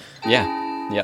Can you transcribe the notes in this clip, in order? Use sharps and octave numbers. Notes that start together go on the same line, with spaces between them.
C#4 E4 G#4 G5 A5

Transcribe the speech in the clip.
Yeah. Yeah.